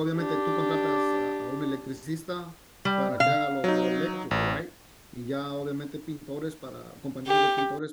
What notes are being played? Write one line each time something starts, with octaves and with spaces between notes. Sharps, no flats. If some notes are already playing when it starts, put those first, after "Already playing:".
D4 G4
G3
F5
F#3 D#4
A1
G4